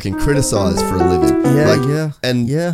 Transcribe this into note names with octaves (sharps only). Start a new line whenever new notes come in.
D#4
C4
G3
A4
F#4
E4
B3
G4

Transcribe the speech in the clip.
can criticize for a living. Yeah, yeah, And yeah.